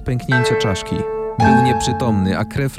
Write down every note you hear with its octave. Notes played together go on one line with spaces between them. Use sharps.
A3 A4 G6
F#2 A3 G#5 A5 G6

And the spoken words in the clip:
pęknięcia czaszki. Był nieprzytomny, a krew